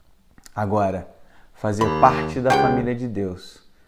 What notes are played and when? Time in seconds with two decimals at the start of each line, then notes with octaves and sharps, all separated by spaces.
1.81 D#2 B5
2.50 C#2 G4 F#5 G5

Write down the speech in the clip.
Agora, fazer parte da família de Deus